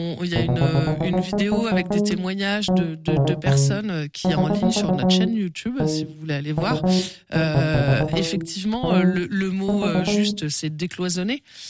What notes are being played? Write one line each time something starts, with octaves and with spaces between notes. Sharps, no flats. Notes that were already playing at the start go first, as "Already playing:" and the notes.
A#2
B2
C#3
C#3
D#3
E3
F#3
G#3
G#3
F#3
G#3
F#3
D#3
C#3
D#3
C#3
F#3
F#3
G#3
F#3
G#3
F#3
F#3
D#3
E3
D#3
F#3
E3
C#3
B2
C#3
D#3
E3
E3
F#3
G#3
G#3
F#3
G#3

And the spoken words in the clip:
il y a une, une vidéo avec des témoignages de, de, de personnes euh, qui est en ligne sur notre chaîne YouTube, si vous voulez aller voir. Euh, effectivement, euh, le, le mot euh, juste, c'est décloisonner.